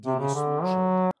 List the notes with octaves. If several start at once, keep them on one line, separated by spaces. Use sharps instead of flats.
C3
C#3
D3
F#3